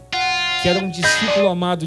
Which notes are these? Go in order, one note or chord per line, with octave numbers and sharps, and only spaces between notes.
F4 F#5
D4 G#4 D#5 B5 G6
D5 C6